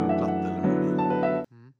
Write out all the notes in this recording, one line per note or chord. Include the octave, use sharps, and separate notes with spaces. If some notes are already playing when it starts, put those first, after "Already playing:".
Already playing: F#2 E3 A3 D4 F#5
E5
F#5
D3 F#3 B3 E4
A5
B4
E5